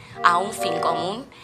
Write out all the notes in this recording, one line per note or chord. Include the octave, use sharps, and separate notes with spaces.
A#3 G4
A#3 B3 F#4 G4 D5 F5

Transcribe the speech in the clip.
a un fin común